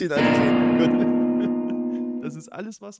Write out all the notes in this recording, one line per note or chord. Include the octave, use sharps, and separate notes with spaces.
A#3 B3 D#4 F4 A#4 D5